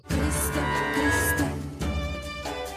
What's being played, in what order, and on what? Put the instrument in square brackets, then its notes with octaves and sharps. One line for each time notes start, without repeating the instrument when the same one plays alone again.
[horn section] A2 C3
[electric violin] A#5 B5
[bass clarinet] G2 [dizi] G#6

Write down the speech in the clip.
Krista, Krista.